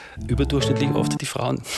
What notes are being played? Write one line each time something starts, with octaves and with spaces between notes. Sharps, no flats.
E1 A#1 A2
C2 E3
A2 D#3 A4 C#5
D3
F3 G3 A3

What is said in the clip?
überdurchschnittlich oft die Frauen.